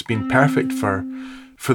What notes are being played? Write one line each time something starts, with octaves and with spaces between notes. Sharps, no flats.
C4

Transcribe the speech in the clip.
been perfect for for